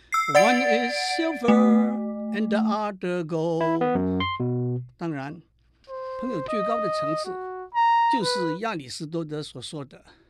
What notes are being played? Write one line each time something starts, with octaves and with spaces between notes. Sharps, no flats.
E6 C7
D5 F#5 A6 D7
A3
E4
B3
F#2
C6
B2
C5
D#5
F#4
A#5
B4